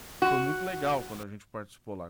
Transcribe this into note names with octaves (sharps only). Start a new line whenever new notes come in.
F#4